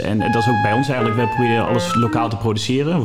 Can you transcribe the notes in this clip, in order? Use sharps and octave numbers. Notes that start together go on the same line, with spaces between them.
G#5
G#4
A5
G#5
F3
E6
D#4